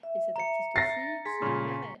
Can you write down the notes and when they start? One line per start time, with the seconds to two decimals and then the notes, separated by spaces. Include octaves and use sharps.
0.03 E5
0.36 A#5 C#7
0.76 A6 A#6 C7
1.25 G#4 G#5 C6 B6
1.42 A#2 C#3 C#6